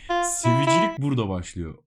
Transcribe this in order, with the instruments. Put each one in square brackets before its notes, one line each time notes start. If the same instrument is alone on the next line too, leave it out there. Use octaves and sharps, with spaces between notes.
[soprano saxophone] F4
E4
E4